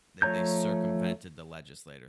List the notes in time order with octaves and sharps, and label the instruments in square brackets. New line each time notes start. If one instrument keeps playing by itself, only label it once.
[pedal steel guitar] F3 A3 C#5 A#5 G6